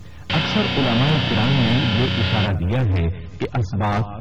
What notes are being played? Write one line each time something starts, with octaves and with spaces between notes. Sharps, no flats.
F#2 B2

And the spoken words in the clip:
اکثر علماء کرام نے یہ اشارہ دیا ہے کہ اسباب